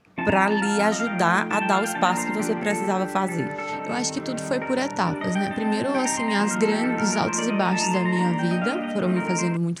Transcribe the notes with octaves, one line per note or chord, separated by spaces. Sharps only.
F3 C4 D#4 A5
A#5
A#5
A5
F3 C4 D#4 F5
D#5
F5
F3 A3 D#4 G5
F3 A3 D#4 A5
G5
F5
G5
D3 F3 A#3 D4 A5
A#5
C5
D3 F3 A#3 D4 G4
A4
G3 D4 G4
G3 D4 A4
A4
D#3 G3 C4 D#4
D#3 G3 C4 D#4
G3 D4 A#4
G3 D4
D#5
G5
G3 C4 D#4 A5
G3 C4 D#4 G5
A#5
C6
A#5
F3 A#3 D#4 C5
A#4
A4
G4
F3 A#3 D#4 A4
A#4
A#4
F3 A3 D#4 C5
D5
D#5
A#5
F3 A3 D#4 A5
A#5
C6
A#5
G3 A#3 D4 A#5
G5
D#5
G3 A#3 D4 F5
D#5
D#5
F3 A3 C4 D#4
A#4
A#4
C5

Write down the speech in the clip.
para lhe ajudar a dar os passos que você precisava fazer? Eu acho que tudo foi por etapas, né? Primeiro, assim, as grandes, os altos e baixos da minha vida foram me fazendo muito